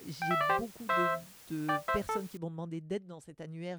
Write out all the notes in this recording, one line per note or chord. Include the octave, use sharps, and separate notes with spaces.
G5
E5
D5
G4 C5
C5 E5
D5 G5
C5 E5
A4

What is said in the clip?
J'ai beaucoup de, de personnes qui m'ont demandé d'aide dans cet annuaire.